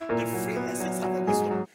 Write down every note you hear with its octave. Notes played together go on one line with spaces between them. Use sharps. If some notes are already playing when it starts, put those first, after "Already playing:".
Already playing: E4
A#2 A#4
F#3
B3
F#3
F#3
G#2 G#4
F#3